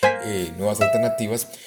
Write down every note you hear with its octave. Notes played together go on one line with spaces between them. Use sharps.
A#3 C5 G#5 B6
E5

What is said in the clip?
eh, nuevas alternativas,